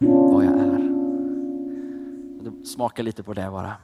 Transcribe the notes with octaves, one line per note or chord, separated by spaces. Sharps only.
B3 C#4 D4 F4